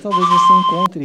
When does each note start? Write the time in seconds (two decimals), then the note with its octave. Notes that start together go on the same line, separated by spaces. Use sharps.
0.11 C6
0.21 D6
0.30 C6